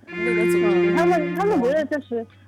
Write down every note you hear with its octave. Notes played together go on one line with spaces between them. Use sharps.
F3 F4